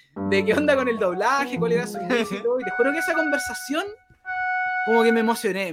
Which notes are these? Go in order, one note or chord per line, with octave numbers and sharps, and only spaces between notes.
G2
A4
F#2
C#6
E5
F#5
B3
F3
G#3
F5
G#4
D6
F#5
F#5